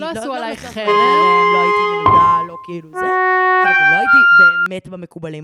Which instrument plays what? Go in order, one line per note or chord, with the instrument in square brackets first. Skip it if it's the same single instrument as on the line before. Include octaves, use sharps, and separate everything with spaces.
[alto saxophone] G#4 [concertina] C6
[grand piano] C6
[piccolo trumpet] F#4
G5
F6